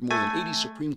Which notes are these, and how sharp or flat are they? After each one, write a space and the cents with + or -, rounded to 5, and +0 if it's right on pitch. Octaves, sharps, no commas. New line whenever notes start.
A3 +0 G#5 +0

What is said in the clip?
more than 80 Supreme